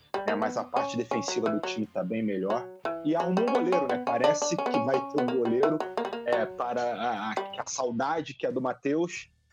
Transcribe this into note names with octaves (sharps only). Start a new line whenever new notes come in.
G3
A#3
B3
C#4
C#4
F#3
E3
F#3
F#3
E3
F#3
G3
C#4
B3
C#4
B3
C#4
D4
D4
C#4
B3
C#4
C#4
B3
A#3
G3
E3
F#3
A#3
G3
A#3
F#3
G3